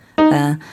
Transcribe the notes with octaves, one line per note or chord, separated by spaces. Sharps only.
D#4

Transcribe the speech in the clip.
Eh,